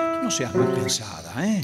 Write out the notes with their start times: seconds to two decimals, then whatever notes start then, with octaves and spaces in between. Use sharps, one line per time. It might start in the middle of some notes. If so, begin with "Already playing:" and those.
Already playing: E4
0.55 C3 F#3